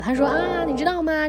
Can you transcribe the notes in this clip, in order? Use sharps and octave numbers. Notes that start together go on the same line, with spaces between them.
D3 D#3 G#3 C4